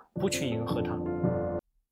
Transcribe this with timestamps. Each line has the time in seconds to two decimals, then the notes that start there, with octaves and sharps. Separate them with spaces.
0.16 G1 F2 D3 F3 D4
0.33 C4
0.52 A4
0.70 G1 F2 D3 F3 A4
1.06 F4
1.23 G1 F2 D3 F3 D4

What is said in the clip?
不去迎合他，